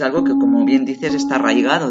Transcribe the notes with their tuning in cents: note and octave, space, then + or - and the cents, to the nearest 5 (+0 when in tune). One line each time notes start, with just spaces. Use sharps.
C#4 -10
C#4 +20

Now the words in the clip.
algo que, como bien dices, está arraigado